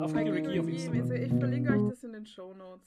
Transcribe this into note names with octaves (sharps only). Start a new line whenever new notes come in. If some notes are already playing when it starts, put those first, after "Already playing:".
Already playing: D#3
D#4
E3
B2
B2
G#3